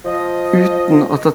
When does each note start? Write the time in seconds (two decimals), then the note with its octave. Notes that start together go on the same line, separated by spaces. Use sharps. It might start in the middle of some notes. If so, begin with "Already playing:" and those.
0.05 F3 D#5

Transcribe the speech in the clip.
uten at de